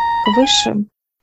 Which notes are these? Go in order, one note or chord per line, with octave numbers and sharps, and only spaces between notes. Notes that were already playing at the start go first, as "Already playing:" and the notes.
Already playing: A#5
B5
A#5
G#5